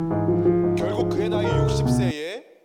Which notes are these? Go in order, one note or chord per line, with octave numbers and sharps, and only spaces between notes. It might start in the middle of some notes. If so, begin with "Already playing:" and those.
Already playing: E3
G#2 G#4
F3
F3
G#2
G#2
F3
F3
G#2
A#4
C#2 A4
C#2
B2